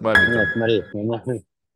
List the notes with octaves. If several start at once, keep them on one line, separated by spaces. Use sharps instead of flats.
G#6